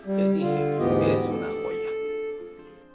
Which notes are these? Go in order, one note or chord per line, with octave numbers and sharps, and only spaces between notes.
G3
D3 F4
D2 G#2 E3 B3 G4 D#5
A4